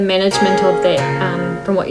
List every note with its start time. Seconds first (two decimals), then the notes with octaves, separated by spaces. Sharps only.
0.31 A#3 C#4 G#4
0.97 C#3 F3 A#3